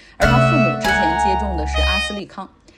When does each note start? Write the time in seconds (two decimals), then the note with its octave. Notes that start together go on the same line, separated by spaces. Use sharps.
0.22 C3 A3 C#4 D4 E5 F#5 F6
0.84 C#2 F#5 G#5 A#5
1.75 D#5